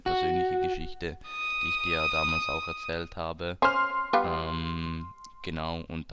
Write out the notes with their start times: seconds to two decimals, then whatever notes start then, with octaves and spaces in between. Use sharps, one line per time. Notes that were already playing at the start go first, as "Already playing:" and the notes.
0.06 F#4
1.29 D#6 D#7
3.62 C#4 C5 C6 F6
4.13 G3 B3 F4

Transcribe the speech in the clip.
persönliche Geschichte, die ich dir damals auch erzählt habe. Ähm, genau, und